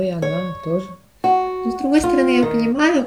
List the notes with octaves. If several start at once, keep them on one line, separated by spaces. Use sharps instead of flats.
C#5
F#4
F4
D#3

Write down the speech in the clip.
и она тоже. Но, с другой стороны, я понимаю